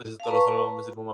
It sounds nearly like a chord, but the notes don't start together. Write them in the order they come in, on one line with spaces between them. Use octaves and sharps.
F5 A5 A#5 B4 C#6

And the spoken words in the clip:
že se to rozhodlo mezi dvouma